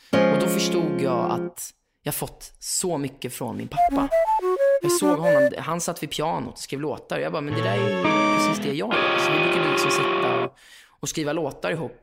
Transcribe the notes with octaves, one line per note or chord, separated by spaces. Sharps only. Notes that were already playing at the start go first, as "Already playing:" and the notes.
F3 G#3 C#4
F5
C#4
E5
A5
F#4
C#5
F4
D4
D5
A#2 A4 C#5
G#3 B3 D#4 D6
F4 G4 A4 C#5 D#5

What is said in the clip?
Och då förstod jag att jag fått så mycket från min pappa. Jag såg honom, han satt vid pianot och skrev låtar. Jag bara, men det där är ju precis det jag gör. Så vi brukade liksom sitta och, och skriva låtar ihop.